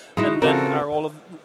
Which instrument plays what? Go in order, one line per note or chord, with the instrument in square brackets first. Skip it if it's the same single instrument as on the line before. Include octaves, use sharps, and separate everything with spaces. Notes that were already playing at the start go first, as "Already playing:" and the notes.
[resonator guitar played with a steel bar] G#3 [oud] D#4 E4 F#4
[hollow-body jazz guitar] C#3 C4 [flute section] F4 F#4 A4 [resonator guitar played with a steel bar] A#4 [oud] D5